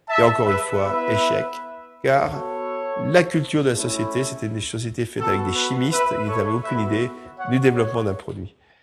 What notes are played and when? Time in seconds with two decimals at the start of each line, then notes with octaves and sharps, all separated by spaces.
0.09 E5 A5
0.46 B4 E5
0.82 B3 E4 B4 E5
2.28 B3 F#4 A4 C#5
3.74 A3 C#4 E4
5.19 B3 F#4 A4
5.56 B4
5.91 B4 E5
6.28 A4 C#5
6.64 B3 F#4 B4 E5
7.38 C#5 F#5
7.74 C#5 F#5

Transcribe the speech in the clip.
Et encore une fois, échec, car la culture de la société, c'était une société faite avec des chimistes, ils n'avaient aucune idée du développement d'un produit.